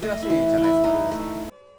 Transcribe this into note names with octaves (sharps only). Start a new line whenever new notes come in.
A3 D#5
E4
E3
E3
E4
E3 D#4
A3